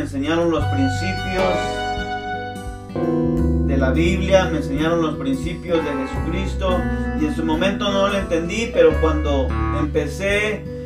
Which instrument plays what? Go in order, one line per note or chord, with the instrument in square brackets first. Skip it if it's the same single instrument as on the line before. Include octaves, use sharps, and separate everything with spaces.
[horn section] F#5
[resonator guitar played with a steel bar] G#3 B4 D5
[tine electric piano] D#3 B3 E4 F4 B4 C5
[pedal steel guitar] C4 C#4 A4
[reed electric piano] B2 A#3 F#5 [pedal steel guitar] B3
[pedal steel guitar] A3
[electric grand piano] D#5
C#5
A2